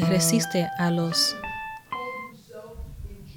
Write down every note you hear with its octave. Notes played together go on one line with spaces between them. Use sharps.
E3
G5
D5
A5
C6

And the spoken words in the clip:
resiste a los.